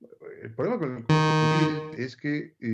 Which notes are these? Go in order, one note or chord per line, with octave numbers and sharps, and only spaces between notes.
D#3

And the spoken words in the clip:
el problema con el COVID es que